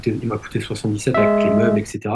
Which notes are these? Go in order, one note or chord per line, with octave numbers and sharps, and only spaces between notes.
G#3 E5